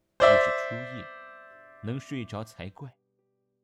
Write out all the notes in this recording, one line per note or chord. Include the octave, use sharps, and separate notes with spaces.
C5 D5 E5